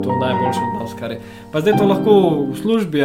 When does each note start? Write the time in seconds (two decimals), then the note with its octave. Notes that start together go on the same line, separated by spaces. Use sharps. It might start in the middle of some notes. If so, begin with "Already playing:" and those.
Already playing: G2 G3 A#3
0.09 A#5
0.33 A#5
0.46 G5
0.57 A#5
1.72 C3 D#3 G3 C4 G5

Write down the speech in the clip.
to najboljši Mm. odnos, kar je. Pa zdaj to lahko v službi